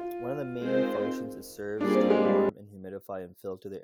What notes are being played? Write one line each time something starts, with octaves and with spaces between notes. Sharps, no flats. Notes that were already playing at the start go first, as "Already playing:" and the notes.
Already playing: F4
D#3 G#3 C4 F4 C5
G3 A#3 D4 F4 G#4 D5
C4
G#3
G3